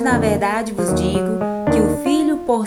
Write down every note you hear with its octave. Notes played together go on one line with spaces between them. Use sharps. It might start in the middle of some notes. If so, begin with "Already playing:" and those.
Already playing: A#3
F2 D3
F3
D#2 D#3 F#3
F#3
G#3
D#2 D#3 D4
F4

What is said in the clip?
na verdade vos digo que o filho por